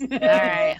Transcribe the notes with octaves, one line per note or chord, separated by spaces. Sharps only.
D#5